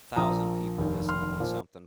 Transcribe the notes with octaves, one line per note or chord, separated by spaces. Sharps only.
A#1 A#2 F3 A#5 D#6
F1 D#2 D#3
C6 F6
A#2 F3